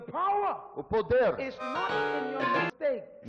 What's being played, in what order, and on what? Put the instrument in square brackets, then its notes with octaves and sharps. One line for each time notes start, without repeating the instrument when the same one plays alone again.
[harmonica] C4 D#5
[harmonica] A#4 [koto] C#5 F#5
[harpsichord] D3 C#4 B4 [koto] F#4 [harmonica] G#4 A#4
[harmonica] F3 [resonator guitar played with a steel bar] F4 C#5 D5
[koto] E3 F4 G#4 [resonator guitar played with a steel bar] C#5 D5 A5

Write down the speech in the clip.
power O poder is not in your mistakes.